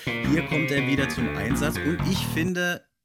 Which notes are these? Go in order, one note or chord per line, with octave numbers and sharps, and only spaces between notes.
A#2
C2
C#3
C3
B2
D#2
D2
A#1
F2
F#1
D#1